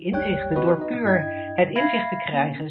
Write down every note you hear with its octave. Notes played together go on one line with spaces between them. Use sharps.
G#1 D#2 G3 C#5 G5 F#6
C4 F#4 B4 D#5
D#4 D#5
G2 D4 E4 D#5 G5 G#6
E5 F5 B5 G#6 A#6 C7
A#3 C#4